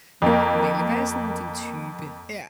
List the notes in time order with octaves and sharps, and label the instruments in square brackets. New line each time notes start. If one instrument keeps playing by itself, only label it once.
[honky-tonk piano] F2 A#3